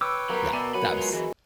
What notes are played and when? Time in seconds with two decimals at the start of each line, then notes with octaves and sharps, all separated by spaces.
0.01 B4 C#5 G5 D6 E6
0.29 F#3 G3 B3 A#4 F#5
0.53 B2 D5 E5 G#5
0.74 F#3 B4 F#5 G#5 B5
0.93 G#3 F4
1.13 E3 G#3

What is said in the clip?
Yeah, that was